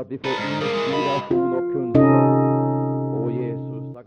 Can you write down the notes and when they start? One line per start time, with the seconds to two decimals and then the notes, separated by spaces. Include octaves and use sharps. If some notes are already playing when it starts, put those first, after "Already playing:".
0.25 A4 B4 C5 D5 A#5
0.37 G#2 F6
0.61 G3 A#3 G#4 A#4 D#6
0.73 E3 G#3
0.90 G2 F#4 D#5 F5 B5
1.07 G5
1.31 F4
1.95 C3 C#4 D#4 A4 D#5